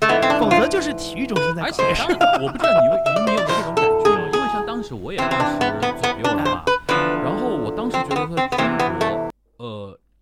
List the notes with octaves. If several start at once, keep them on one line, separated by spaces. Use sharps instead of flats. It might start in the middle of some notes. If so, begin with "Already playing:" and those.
A3
G#2 E3 B3
C4
D4
F4
B4
E2 B2 C5
F5
E5
E5
D5
C5
D5
E2 B2 C5
A4
G#4
G#4
E2 C3 E3 C4
C4
D4
B3
B3
B3
D4
C5
B4
E2 D3 F3 B4
C4
C4
B3
C4
B3
E2 C3 E3 C4
B3
A3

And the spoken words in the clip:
否则就是体育中心在搞而且当我不知道你有你有没有这种感觉哦，嗯。因为像当时我也二十左右了嘛，然后我当时觉得说中国，呃，